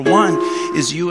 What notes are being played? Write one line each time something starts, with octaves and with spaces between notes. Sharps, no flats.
E4 F4 G#4 C#5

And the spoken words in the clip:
one is you